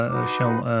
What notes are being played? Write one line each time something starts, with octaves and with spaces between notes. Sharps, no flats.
D#4 F#4 B4 D6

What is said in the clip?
się